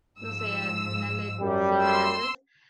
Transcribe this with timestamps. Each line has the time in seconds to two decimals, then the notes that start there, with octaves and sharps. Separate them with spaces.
0.18 G#2 F3 E6
1.41 F#2 G3
1.82 C6 E6